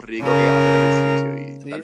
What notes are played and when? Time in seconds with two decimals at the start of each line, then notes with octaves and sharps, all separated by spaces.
0.23 C#3 A#4